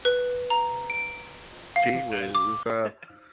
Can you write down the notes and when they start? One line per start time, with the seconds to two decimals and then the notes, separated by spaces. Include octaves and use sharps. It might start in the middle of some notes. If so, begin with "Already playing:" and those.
0.05 B4
0.50 A#5
0.90 D7
1.76 F5
2.35 D6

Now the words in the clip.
Sí, güey. o sea,